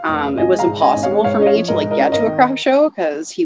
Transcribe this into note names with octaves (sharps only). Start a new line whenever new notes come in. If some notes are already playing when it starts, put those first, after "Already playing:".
Already playing: F5
F1
C#3
G#1 D#5 G#5
G#3
F5 A#5
G#2
C#4 D#5 G#5
G#1
C#5 F5
G#3
G#2 C#5 F5
C#4 D#5
C#5 F5
F3
G#2 A#4 D#5
G#2
A#4 D#5
C#4
G#1 A#4 D#5
D#3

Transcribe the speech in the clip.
Um, it was impossible for me to like get to a craft show because he